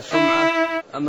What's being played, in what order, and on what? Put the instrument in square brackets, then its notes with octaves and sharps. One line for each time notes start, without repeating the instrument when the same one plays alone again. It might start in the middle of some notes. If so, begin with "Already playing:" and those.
[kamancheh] E4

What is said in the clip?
سمعة أم